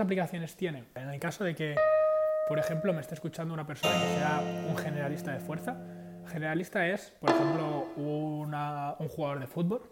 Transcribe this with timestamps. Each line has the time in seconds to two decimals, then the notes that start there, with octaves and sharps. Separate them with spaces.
1.77 D#5
3.83 F2 G#2 F3 A4 D#5 A#5
7.28 E4 F4